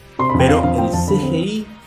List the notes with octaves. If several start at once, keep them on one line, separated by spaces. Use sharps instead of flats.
C3 C6
B5
F2
G5
F2 F5
F2 F5
F3 G5
F2 A5
D3 B5
C4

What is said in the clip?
pero el CGI